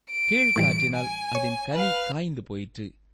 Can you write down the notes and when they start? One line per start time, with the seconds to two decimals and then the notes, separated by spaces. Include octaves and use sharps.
0.11 D7
0.56 A2 E3 G3
0.95 G#5
1.35 C#5
1.73 B4 F5